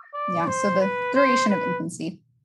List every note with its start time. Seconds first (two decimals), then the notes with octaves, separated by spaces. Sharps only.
0.14 D5
0.47 C5
0.81 B4
1.15 C5
1.49 B4